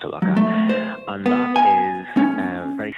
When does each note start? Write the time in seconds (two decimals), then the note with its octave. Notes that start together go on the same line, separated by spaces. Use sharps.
0.22 F#3
0.37 A3
0.69 C5
1.26 B3
1.56 G#5
2.17 C#4